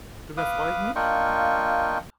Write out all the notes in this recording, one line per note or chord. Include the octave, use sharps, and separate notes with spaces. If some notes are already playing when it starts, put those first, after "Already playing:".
B4 F5 D6 D#6
A#3 D4 F4 D#5 G5 C#6